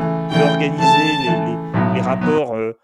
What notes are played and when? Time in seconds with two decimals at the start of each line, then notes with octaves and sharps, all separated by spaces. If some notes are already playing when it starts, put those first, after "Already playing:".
Already playing: C#3 E3 A3
0.31 C#3 E3 A3 G5
0.79 C#3 E3 A3 A5
1.27 C#3 E3 A3
1.74 B1 A2 F#3 B3
2.21 F#3 B3